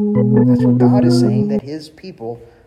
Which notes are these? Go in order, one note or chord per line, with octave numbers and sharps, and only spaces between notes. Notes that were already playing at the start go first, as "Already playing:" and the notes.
Already playing: G#3
B2 B4
B3 A4
B2 A4
B3 F#4
B2 F4
G#3